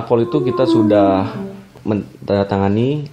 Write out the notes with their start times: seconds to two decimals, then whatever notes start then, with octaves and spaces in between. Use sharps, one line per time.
0.20 F4
0.34 F#4
0.49 F4
0.63 E4
0.77 D#4
0.91 D#4
1.06 C#4
1.20 A3
1.34 G3